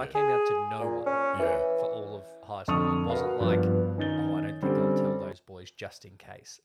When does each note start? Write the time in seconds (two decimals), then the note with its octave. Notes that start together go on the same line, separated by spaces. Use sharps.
0.15 G#4
0.80 A#2
1.06 C#4
1.39 E3
2.68 F2 D3 A5 C#6 D#6 F7
3.10 F#4 A#4 B4 F5
3.40 G2 F3 B3
3.97 D#3 C#4 D#4 A6 G7
4.62 D3 G3 C4 C#4